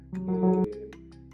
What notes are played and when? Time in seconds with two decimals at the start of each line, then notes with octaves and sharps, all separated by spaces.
0.13 F#3
0.29 F#3
0.43 F#3